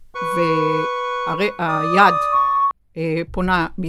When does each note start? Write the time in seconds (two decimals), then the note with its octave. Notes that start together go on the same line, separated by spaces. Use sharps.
0.15 B4 C#6
1.68 D5 D#6
2.32 C#6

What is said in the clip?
והיד אה, פונה